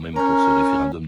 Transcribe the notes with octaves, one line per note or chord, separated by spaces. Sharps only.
C#4 A#4 A#5 G6